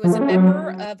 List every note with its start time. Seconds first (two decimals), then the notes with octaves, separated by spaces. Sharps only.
0.04 F3
0.13 A3
0.21 C#4
0.30 F#3